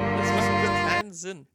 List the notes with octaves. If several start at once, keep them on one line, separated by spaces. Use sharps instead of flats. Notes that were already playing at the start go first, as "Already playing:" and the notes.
Already playing: G2 D3 F3 A#3
F4